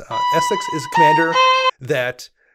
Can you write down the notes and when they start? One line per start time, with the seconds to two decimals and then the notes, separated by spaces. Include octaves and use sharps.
0.12 B5
0.94 A#5
1.33 C5